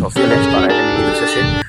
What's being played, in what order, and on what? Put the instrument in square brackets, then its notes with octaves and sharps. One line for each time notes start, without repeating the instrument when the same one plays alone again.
[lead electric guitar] C#4 [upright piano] G4 A4
[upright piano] G#4 A#4
F#4 G#4
[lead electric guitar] D4 [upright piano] G#4 A#4
[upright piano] G4 A4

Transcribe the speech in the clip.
opciones para el MI2S.